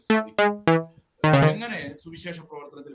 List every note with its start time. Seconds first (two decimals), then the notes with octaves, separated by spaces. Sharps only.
0.10 A3
0.38 G#3
0.67 E3
1.24 D#3
1.33 C#3
1.42 D#3